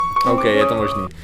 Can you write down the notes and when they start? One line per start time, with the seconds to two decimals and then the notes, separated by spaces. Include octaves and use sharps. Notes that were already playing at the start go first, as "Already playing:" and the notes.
Already playing: C#6
0.16 C#6
0.23 C4
0.38 D6
0.53 C#4
0.61 D#6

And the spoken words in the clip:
OK, je to možný.